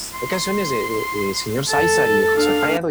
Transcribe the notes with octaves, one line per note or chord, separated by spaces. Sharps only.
C6
A4 A5
D4 F5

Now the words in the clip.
hay canciones de, de- de señor Sáizar y de José Alfredo